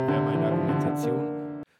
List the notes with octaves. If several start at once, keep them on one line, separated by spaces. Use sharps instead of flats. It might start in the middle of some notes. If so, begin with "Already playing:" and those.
Already playing: C3
D3
E3
F3
D3
D3
A#3